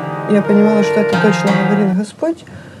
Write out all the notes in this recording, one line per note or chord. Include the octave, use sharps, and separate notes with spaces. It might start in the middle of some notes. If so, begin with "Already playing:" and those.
Already playing: D3 E3 G#3 C4 D#4 G4
A3 D4 F4 A#4
D#3 F3 D#4 G#4 C5 F5
E3 F#3